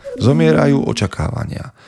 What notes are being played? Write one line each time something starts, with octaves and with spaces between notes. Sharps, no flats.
C#5
B4
C4
C#4
A#3